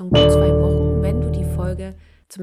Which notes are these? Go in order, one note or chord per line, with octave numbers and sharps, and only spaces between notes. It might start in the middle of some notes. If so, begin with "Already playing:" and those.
D#1 D3 D5 F#7